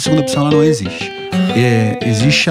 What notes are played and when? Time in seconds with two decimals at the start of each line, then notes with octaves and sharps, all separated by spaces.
0.06 C4
0.33 C#5
0.51 A#3
0.85 E2
1.01 G4
1.32 F#3
1.49 B3
2.01 A3
2.20 D2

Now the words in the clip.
segunda opção ela não existe. É, existe